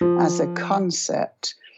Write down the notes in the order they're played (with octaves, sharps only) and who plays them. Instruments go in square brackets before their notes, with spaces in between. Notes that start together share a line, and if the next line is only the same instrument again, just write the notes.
[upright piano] F3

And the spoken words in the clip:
as a concept,